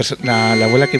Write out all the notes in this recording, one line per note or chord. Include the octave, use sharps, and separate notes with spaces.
F#4 C7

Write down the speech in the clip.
la, la, abuela que